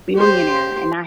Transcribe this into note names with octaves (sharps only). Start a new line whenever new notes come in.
G4 C5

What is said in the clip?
billionaire and not